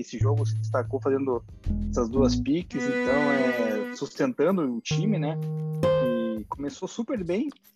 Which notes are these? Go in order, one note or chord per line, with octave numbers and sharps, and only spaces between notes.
A2
E1 G#3
A1 B3
B3 B4
D#3
C5